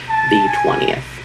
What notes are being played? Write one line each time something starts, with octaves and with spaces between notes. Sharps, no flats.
A5
G#5